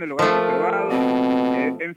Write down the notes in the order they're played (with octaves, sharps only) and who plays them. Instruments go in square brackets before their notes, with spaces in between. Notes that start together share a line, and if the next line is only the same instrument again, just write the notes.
[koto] F3 A3 [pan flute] A#4
[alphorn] B2 [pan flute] C4